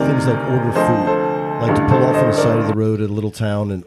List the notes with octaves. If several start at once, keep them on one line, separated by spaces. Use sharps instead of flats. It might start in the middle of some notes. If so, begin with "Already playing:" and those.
Already playing: D2 C3 D#3 A#4 D5
D2 D3 F3 C5 D#5
A4 C5
A1 G2 D3
A4 C5
C5 D#5
A#4 D5